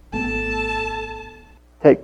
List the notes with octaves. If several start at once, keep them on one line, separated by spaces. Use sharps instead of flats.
G#1 A3 B3 A4 A5